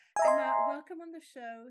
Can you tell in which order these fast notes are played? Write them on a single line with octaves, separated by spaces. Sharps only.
G#5 E5 A#5 D#5 C6